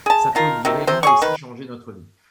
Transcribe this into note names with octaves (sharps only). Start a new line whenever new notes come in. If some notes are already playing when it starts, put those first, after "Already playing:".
G#4 A5
D#4 F4 A#4
C3 D#3
C3 C5
G#4 C#5 C#6
D#3 B4